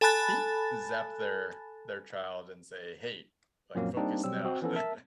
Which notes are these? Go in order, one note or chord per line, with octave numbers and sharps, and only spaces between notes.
A4 G#5 A5 B5 F#6 A6
F#2 A#2 F3 F#3 A#3 C4
G3 A#3 C4 D4 D#4
B2 F#3 G3 C4 E6
C4 F#4
E3 F3 B3 C#4 A4
A#4 E5 A5